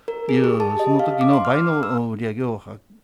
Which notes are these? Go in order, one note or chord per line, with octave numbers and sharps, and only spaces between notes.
A#4
G#4
G4
A5
D#5
F5
D6
C6
F6
E6